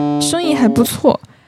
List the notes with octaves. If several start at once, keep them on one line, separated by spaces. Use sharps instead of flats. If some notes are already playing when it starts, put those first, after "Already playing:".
Already playing: D3
C#3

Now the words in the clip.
生意还不错，